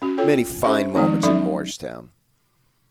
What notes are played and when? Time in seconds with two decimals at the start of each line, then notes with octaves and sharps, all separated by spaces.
0.02 C#4 F#4
0.18 F4 A4 C#5 G5
0.64 C#4 G4 A4 C5 E5 C#6
0.95 D#3 F3 G#3 A3 C4 D#4
1.23 F#3 C#4 D#4 A4 D5 E5